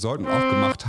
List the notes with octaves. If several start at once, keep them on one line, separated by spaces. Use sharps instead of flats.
C4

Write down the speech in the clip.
sollten und auch gemacht